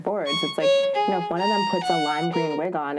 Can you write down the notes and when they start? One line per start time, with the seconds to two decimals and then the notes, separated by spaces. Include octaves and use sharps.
0.27 C#6
0.61 C#5
0.95 G#4
1.39 A#5
1.83 F#5
2.33 A#4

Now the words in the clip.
forward. So it's like, you know, if one of them puts a lime green wig on,